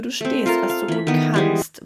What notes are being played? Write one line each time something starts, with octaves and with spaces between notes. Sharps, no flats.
A3 C4
F4 A4 A#4 F5
F5
E3 B5
D#3 B3
E3 G3 G#3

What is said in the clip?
du stehst, was du gut kannst,